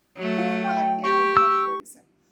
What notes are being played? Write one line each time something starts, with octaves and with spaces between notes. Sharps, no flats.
F#3 A3
G5
G4 C#6
E6